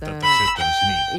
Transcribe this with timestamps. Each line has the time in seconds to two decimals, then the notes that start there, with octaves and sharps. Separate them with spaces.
0.23 B5 E6
0.57 G5